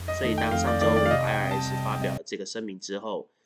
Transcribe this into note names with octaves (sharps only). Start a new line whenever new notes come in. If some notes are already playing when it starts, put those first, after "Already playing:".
Already playing: F2
D#5
D#3 A3 D#4 A4 D#5
G5
F2 F5
D5
D#3 A3 D#4 A4 D5
D5
F5
C3 D#5
G5
G3 C4
A5
C3 A5
G5
G3 C4 D#5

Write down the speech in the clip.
所以，当上周五 IRS 发表了这个声明之后，